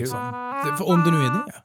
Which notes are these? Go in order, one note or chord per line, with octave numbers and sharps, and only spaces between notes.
B3
B3
C#4
D4
E4
D4